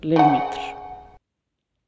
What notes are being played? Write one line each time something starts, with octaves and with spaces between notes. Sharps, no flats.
C#3 F#5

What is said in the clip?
للمتر.